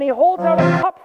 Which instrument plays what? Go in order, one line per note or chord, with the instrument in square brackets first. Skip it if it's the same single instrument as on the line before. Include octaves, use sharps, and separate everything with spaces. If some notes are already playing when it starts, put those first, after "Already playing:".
[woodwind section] F3 F#3
[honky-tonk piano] A#1 C3 [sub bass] E3 [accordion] F4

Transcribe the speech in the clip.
he holds out a cup